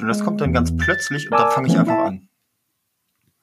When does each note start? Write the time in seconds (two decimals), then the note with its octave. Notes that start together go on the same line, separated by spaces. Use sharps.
0.12 G#3
0.46 E2
0.82 A6
1.32 A#4 D5 G#5 A5 D6 E6
1.67 E3 F3 A3 B3 C#4
1.87 E4 E5 A5